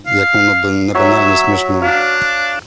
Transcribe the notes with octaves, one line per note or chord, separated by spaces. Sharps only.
F5
F#3 C#5 E5
D4 F5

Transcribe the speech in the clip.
Як воно би не банально і смішно